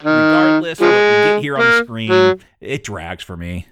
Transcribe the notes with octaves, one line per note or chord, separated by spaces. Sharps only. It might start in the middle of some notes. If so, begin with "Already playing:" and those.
D#3
F3 G#3
A#3
F#3